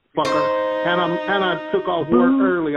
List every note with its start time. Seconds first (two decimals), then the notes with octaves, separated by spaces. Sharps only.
0.25 D#4 C5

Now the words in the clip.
fucker. And I'm and I took off work early.